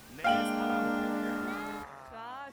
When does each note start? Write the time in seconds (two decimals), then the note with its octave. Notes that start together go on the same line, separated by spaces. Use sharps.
0.24 G#3 A#3 D4 F5 G5 F6 F#7